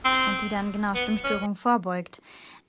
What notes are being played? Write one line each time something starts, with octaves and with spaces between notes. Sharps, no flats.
C4
B3
C#4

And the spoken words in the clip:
Und die dann genau Stimmstörungen vorbeugt.